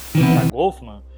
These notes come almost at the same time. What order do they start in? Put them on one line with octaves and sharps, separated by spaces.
D#3 E3 C3 B3